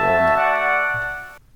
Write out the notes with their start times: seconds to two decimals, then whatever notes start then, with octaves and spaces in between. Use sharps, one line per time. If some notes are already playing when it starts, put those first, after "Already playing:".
Already playing: A3 F#4 E5 A5
0.35 D5 F#5